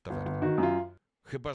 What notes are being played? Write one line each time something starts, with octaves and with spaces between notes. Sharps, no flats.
G1
G1
D#3 F#4
F#2
F4